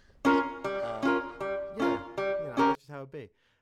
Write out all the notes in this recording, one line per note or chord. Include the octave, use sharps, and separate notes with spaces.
C#4 F4 A#4
G3
C#4 F4 A#4
G3
C#4 F4 A#4
G3
C#4 G4 A#4